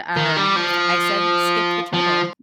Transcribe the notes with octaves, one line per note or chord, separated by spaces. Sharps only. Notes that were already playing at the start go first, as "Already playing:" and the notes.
D#3
G3
F3
F3